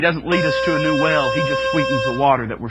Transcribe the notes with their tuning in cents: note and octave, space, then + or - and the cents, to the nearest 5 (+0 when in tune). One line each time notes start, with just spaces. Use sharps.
C5 +25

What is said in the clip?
doesn't lead us to a new well. He just sweetens the water that we're